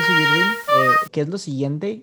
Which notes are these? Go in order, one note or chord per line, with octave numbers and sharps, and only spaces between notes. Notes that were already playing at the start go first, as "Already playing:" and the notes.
Already playing: A#4
D5
D#5
D#5